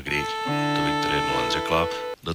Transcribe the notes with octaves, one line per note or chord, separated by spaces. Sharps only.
A4
D3 E4
E4 B4
B4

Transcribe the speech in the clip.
kdy to Viktorie Nolan řekla. Do